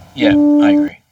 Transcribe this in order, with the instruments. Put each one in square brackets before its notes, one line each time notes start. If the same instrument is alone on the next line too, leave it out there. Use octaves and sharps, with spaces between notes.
[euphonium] D4